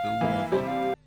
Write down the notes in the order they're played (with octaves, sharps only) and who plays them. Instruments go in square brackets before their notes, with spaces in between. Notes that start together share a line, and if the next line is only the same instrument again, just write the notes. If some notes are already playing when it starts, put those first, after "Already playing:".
Already playing: [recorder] F5
[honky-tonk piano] E3 A#3 E4
[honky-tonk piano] C3 G3 C4 [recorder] E5
[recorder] F5